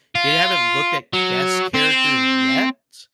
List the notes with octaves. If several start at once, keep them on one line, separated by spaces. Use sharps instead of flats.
F4
F#3
C4